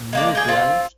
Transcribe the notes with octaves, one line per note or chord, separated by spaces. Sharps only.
G#3 A#3 D4
G#4 G5
C4 F4